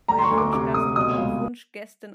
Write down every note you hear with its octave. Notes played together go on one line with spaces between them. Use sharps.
D2 A#5
C6
C#6
D2
D6
C3 D6
D2 D#6
B2 D#6
C#2